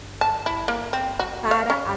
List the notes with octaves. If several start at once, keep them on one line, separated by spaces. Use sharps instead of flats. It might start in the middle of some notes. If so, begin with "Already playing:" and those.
A5
E4
A#3
C4
F#4
F5
C#4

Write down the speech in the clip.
Para a